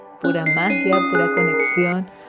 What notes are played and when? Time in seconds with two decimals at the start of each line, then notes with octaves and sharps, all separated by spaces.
0.24 C#4 F#6
0.46 D#4 C7
0.70 C#4 D#7
0.92 F4 D#6
1.15 G#4 F#6
1.37 A#4 C7
1.54 A#4
1.59 G#4 C#7
1.77 F4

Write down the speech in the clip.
Pura magia, pura conexión,